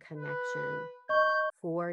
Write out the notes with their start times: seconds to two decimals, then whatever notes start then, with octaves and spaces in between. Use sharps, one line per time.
0.17 B4
1.09 D#5 C#6 G6